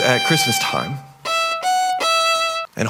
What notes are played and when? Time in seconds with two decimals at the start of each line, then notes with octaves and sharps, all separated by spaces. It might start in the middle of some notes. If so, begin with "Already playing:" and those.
Already playing: G5
1.26 E5
1.64 F#5
2.00 E5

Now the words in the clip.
at Christmas time, and